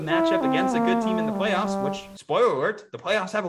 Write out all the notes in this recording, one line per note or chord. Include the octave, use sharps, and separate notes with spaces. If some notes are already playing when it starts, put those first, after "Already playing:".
E4
C4
A#3
A3
G3
G3